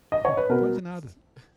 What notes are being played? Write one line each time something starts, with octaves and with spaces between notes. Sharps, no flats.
D#5
C#5
B4
B2 A#4